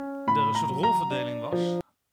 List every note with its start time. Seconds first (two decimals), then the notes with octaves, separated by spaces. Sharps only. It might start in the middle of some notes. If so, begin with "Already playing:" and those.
Already playing: C#4
0.27 A2 B5
0.55 A#5
0.69 F#3
0.83 A#5
1.10 D4
1.52 F3